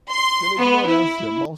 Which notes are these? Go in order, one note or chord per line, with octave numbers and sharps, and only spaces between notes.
C6
B3
E4